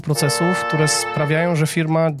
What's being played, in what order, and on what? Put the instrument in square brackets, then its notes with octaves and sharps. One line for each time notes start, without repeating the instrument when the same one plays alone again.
[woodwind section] A#2 A4